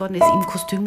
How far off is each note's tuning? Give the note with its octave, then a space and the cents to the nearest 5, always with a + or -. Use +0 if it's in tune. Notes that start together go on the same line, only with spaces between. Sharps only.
E5 +0 B5 +20